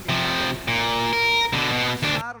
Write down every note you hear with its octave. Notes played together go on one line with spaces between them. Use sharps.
C3 F3
A#2
A#4
B2 D3
B2
D2 D4